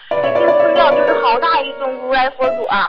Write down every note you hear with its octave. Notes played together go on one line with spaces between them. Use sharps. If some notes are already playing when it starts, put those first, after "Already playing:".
B4 D5
C#5 E5
B4 D5
B4 D5
C#5 E5
C#5 E5
B4 D5
A#4 C#5
E5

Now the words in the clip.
嗯一进寺庙就是好大一尊如来佛祖啊。